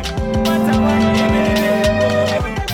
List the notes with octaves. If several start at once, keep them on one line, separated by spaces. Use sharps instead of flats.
A2 G3 C5
E5
D#5